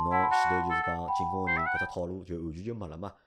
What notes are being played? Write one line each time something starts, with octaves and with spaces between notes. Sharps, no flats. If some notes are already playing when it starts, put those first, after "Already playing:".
Already playing: A5 C6
E4 F#5 A5
B5
F#4 F#5 A5
A4
A4
G5 B5
C5
E5
F#5
G5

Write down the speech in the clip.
侬前头就是讲进攻个人搿只套路就完全就没了嘛。